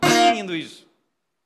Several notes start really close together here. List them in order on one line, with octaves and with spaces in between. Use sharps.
F4 D#4 A#3